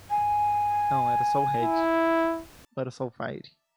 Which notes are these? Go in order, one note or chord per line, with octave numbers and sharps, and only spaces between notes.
G#5
E4